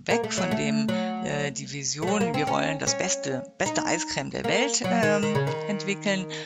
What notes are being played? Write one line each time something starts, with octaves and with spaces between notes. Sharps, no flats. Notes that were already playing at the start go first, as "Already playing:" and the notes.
A#3
A3
F#3
A3
F#3
A3
F#3
A#3
C4
C#4
C#4
D#4
A#3
F#3
D#3
D#3
C#3
D#3